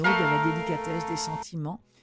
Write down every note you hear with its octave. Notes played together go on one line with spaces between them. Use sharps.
A3 A#4 F5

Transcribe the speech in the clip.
ode à la délicatesse des sentiments.